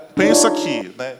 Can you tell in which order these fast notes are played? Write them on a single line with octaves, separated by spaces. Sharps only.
D4 D#4 C#5 G4 F4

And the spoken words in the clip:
Pensa aqui, né?